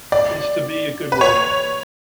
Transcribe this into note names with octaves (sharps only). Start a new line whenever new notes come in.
D5
B4
C#5